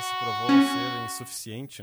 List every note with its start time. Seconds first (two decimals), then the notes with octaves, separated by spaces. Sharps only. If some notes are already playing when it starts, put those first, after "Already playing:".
Already playing: F#4
0.49 C#4